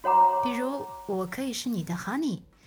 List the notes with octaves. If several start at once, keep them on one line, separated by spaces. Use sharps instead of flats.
F#4 C#5 F#5 A#5 D6